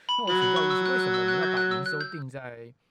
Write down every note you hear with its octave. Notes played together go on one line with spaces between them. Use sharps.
B5
F#3 B5
B5
C#6
E6
F#6
F#6
E6
F#6
G6
F#6
E6
F#6
G6